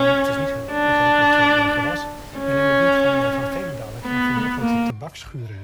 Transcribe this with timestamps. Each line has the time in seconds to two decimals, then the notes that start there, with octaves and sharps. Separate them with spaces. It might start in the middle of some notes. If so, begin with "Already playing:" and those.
Already playing: C#4
0.71 D4
2.38 C#4
4.04 B3
4.59 A#3